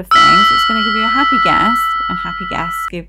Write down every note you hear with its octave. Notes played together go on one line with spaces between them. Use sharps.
E6 F6 B6